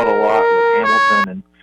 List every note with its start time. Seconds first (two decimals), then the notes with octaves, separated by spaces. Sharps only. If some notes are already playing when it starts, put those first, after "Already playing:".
Already playing: A#4
0.33 A#4
0.86 C#5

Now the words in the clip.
it a lot with Hamilton and